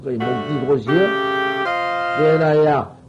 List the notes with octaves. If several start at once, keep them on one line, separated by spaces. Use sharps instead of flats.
G2 D3 A3 F#4
C#3 A3 G4
F4 C5 D#5 F5